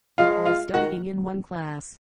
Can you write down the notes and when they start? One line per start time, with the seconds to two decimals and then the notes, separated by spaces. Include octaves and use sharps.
0.18 G#3 F4 F5
0.45 F4 F5
0.74 D#3 F#4 F#5